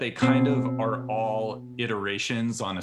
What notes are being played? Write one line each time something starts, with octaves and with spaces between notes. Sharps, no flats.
B2 C4